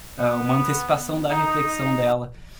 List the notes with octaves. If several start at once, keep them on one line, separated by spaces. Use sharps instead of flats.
B3
D#4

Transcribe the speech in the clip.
uh, uma antecipação da reflexão dela.